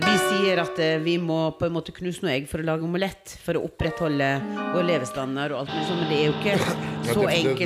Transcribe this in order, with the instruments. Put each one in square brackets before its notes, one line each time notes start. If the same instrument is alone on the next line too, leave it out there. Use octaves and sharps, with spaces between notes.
[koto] F#4 D5
[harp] A#4 D5 F5 A#5
G#3 D4
C4 D#5 D6 F#6
[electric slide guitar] D#3 A3 G4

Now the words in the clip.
vi sier at eh, vi må på en måte knuse noe egg for å lage omelett. For å opprettholde vår levestandard og alt mulig sånn. Men det er jo ikke så ja, det, enkelt